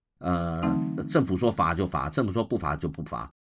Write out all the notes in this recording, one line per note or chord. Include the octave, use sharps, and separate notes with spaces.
D3 E3 F#3 A3 C4 D#4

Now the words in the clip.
呃，政府说罚就罚，政府说不罚就不罚。